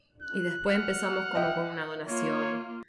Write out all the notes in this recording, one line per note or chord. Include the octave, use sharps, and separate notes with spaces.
F#6
F#5 F6
D#5 E5 G5
A#3 F4 C#5